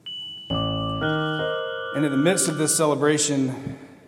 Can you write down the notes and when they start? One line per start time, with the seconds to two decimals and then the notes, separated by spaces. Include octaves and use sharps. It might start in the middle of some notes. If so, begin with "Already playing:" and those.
0.06 F#7
0.50 A1 D6 F#7
1.01 D#3 F6 F#6 G7
1.39 A#4 C5 D#5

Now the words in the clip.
And in the midst of this celebration,